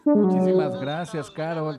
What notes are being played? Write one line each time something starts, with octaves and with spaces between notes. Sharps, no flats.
D4
G#3
F#3